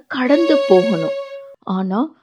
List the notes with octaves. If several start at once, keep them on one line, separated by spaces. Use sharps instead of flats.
C#5